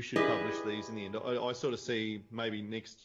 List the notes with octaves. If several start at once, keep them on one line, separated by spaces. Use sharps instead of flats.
E4 G4 G#4 B4 D5 D#5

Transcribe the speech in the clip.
should publish these in the end? I, I sort of see maybe next